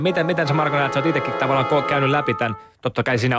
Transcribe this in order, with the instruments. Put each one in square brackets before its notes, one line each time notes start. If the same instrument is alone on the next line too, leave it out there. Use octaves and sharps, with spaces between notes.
[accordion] E3 F3 C#4
[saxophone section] C4 G#4 [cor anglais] A4
[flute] D#6